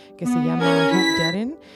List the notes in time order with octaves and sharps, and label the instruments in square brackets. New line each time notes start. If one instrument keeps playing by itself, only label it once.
[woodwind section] B3
[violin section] C#4 G#6 [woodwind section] A#4
[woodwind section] E4 [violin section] B6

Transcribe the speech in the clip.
que se llama Hope Jaren